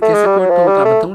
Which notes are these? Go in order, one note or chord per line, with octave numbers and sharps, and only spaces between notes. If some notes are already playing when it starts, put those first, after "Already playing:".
A3
G#3
G3
F#3
F3
G3
A3